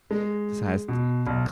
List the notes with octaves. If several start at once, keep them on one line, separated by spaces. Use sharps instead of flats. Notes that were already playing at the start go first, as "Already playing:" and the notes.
G#3
B2
B1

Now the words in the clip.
Das heißt,